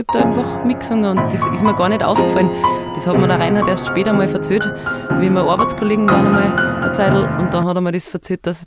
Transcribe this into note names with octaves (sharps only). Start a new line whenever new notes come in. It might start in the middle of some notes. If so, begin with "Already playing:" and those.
A#5
G#1 F#2 C#3 F3 G#3 G#5
A#1 G#2 D#3 B5
C#6
B5
F2 F3 G#3 A#5
B5
C#2 B2 G#3
C#6
F6
F2 D#3 G#3
F#6
F6
D#2 C#3 F3
C#6
F1 D#2 C#3 F3 D#6
F6
F#6
F6
F1 D#2 D#3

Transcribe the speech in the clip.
habe da einfach mitgesungen und das ist mir gar nicht aufgefallen. Das hat mir der Reinhard erst später mal erzählt, wie wir Arbeitskollegen waren einmal eine Zeit und dann hat er mir das erzählt, dass